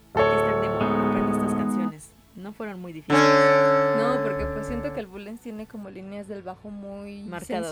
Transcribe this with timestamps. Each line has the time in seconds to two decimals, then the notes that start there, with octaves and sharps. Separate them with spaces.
0.15 D1 A4 C#5
0.81 G#3 B3 D#4
3.10 D3 C#4